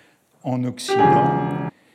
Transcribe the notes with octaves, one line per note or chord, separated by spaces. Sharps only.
G4
E1 E2 C#3 F3 G#4